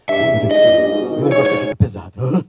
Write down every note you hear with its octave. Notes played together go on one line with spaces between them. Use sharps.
G2 E5
E2
E2
G2
G#2 D#5
A#2
E2
G2
G#2
B2
D#3
E3
G#2 C#5
C#5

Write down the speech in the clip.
Ai, meu Deus do céu, o negócio aqui está pesado.